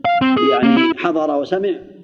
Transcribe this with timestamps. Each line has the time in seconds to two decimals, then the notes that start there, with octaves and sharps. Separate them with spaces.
0.05 F5
0.22 C4
0.37 G#4
0.63 A#3
0.77 E4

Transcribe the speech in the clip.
يعني حضر وسمع